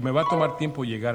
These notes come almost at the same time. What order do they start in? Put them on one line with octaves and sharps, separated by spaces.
C#6 B5 F5 B4 E5